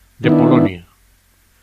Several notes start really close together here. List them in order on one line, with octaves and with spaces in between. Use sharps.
D#3 B3 E4 D4